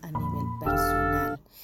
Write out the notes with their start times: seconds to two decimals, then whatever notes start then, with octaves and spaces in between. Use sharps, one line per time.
0.15 F2 A#2 B5
0.65 E1 D4 G4 A4 F5 E6 F6